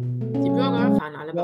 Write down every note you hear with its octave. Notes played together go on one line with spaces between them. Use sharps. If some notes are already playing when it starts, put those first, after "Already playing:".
Already playing: B2
A3
C#4
F#3
G#3 C#4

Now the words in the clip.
Die Bürger fahren alle ja.